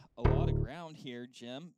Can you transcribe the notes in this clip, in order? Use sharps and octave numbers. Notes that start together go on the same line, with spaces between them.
D1